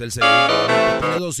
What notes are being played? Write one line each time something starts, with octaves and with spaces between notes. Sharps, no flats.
C#4 G#4 D5 F5
G#2 E3 C#4 D5 D#5
C3 E3 A3
G#2 B2